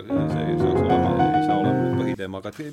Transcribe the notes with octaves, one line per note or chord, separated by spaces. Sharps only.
C#4
D#2 D#4
D#2
F3
F1 F#4
F#1 G#4
F2 F#5
C#2
D#3 F#5
D#3 F#5
D#3 F#5
C3
F3
C3